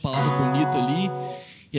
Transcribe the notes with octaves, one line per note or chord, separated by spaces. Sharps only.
C#3 F#3 B3